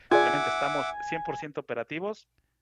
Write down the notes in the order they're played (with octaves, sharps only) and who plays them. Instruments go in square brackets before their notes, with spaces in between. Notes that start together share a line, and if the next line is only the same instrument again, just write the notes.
[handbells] F4 G#4 D5 [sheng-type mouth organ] E5 F#5 D6 [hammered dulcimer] G#5